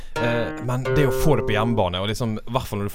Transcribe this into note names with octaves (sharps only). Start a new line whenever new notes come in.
D#3
C3